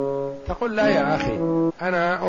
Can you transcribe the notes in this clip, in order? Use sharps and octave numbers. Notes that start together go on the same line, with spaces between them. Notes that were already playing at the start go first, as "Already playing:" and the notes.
Already playing: C#3
D#3 G#3 C#4
E3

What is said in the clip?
تقول لا يا أخي أنا